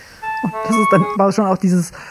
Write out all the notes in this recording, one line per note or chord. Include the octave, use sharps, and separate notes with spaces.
A5
A3
C#6
G#4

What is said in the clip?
Und das ist dann war schon auch dieses